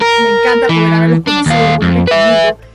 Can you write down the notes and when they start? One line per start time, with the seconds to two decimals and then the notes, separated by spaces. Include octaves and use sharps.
0.01 A#4
0.69 E3
1.27 D4
1.46 D#2 F4
1.82 F2
2.07 B4 E5